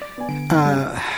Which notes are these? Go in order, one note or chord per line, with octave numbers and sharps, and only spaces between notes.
D5
B3 G#5
D3 D7
G1
G3